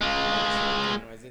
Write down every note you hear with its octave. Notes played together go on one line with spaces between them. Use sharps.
G#3 F4